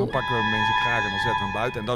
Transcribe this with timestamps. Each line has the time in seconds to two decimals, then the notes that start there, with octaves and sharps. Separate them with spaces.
0.13 G#5 A5 B5 A6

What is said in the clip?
dan pakken we mensen kragen en dan zetten we hem buiten. En dat